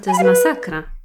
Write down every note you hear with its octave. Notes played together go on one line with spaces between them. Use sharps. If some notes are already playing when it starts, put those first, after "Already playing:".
G#5
B5
F5
B4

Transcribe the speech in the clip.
to jest masakra.